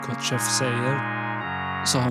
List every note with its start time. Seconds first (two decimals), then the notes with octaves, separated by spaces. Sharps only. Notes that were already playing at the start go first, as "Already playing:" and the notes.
Already playing: C#3 A#3 C#4
0.28 A#2 G#3 D#4 G#5
0.84 G#5
1.40 F#2 C#3 F#3 C#4 A#5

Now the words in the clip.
Kotcheff säger, så har